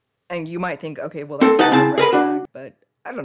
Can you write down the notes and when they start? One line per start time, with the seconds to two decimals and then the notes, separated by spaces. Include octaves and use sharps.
1.41 C4 A4
1.59 D#4 G4 B4 F#5 A5
1.71 C#3 C4 E4 A5
1.98 G#4 A#4 B4 B5
2.13 D4 F#4